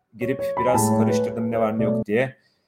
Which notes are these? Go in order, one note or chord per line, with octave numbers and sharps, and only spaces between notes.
C#5
C#5
B5
G#5
A2 G#3 A5
C#5
B4
B4
C#5
B2 A3 D5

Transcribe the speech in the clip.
girip biraz karıştırdım ne var ne yok diye.